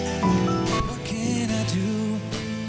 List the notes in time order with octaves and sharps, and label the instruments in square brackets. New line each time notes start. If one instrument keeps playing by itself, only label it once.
[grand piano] B1 A2 F#3 A3 C#4 B5
E6
C#2 C#3 A3 C#6
A1 A2 F#3 C#4